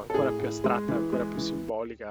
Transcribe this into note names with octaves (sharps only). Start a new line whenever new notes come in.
A4
A2 G#4
A2
G#3
E3
G#3
E3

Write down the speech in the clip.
ancora più astratta, ancora più simbolica